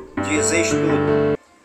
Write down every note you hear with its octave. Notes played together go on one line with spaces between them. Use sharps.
G2
A3
E4
D3
G2
A3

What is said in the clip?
diz estudo.